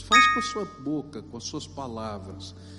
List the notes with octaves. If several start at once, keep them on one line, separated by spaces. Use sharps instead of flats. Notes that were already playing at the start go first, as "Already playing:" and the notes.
D#6 G#6 A#6 C#7 D#7